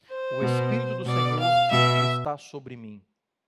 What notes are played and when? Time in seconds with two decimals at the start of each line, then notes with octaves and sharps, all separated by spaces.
0.09 C5
0.41 B2
1.06 B2 D5
1.38 F5
1.71 B2 E5